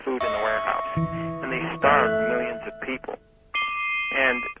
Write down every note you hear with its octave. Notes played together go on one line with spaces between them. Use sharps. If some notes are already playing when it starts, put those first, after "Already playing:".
D#5 E5 C#6
E3
A3 E5 F#6
D6 C7 D#7 G7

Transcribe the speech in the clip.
food in the warehouse, and they starved millions of people. And